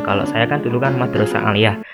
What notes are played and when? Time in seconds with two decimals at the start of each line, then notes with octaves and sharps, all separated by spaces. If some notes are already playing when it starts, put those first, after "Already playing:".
Already playing: G#3 A3 D4
0.08 B3 C#4
0.23 D3 D4
0.39 F3
0.55 G#3
0.69 B3
0.85 F3 C#4 F4
1.01 G#3
1.15 F#3 F4 G#4
1.30 B3
1.46 F3
1.61 A3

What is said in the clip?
Kalau saya kan dulu kan madrasah aliyah,